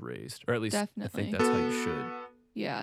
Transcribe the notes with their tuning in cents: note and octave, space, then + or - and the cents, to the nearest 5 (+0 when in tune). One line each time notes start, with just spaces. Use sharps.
B3 -20 F#4 +0 A4 +0